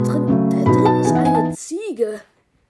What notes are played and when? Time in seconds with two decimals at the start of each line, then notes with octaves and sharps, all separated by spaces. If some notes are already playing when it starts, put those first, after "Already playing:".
Already playing: B2 G#3 B3
0.28 C#3 F#3 A3
0.66 B2 F#3 B3 D#4 B5
0.85 A5
1.05 E3 B3 D#4 G#5
1.15 F#5
1.25 G#5
1.35 A5